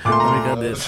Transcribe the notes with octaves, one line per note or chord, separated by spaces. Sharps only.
A#2 A3 C6 D6
A#5
C6